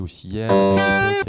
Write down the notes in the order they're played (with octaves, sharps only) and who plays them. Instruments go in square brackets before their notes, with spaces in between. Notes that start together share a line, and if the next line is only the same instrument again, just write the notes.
[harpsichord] G2
[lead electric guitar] G4